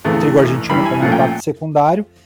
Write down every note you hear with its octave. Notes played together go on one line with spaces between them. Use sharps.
E2 C#3 E3 A3 C4
A1 A2 E3
G2 E3 G3 B5
G#5
A#2 F3 A3 C#4 F#5
G5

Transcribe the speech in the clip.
trigo argentino como um impacto secundário,